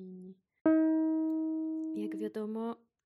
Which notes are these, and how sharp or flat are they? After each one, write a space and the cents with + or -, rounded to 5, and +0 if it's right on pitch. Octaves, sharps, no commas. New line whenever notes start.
D#4 +35